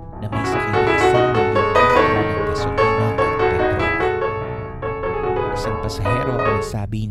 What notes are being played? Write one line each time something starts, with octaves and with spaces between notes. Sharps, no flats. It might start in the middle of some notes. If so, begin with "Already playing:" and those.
Already playing: E3
B1
E3 C#4 E4
F#4
G#3 E4 G#4
A1 F#4 A4
E4 G#4
A1
F#4 A4
G#2 D#4 F#4
A1 F#4 A4
G#3 A4 C#5
E2 B4 D#5
B4
D#3 A4 C#5
D#3
G#3
A1
A1 A4 C#5
A1
D#3 A4 C#5
G#1 F#4 A4
G#1 D#4 F#4
G#1 E4 G#4
G#3 F#4 A4
B1 A4 C#5
B1
B1
A1 A4 C#5
F#3 A4 C#5
G#4
A1 F#4 A4
G#4 B4
G#2
G#4 B4
D#2 A4 C#5
C#3
C#3 B4 D#5
G#3
D#5
F#3 A4 C#5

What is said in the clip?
na may sakay na isang milyong litro ng gasolina at petrolyo. Isang pasahero ang nagsabi